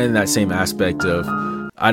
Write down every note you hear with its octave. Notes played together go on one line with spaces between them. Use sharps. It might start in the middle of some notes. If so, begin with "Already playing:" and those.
Already playing: D2
D3
G#3
F3
D2
D3 F6
G#3
D#6
F3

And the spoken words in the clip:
of in that same aspect of I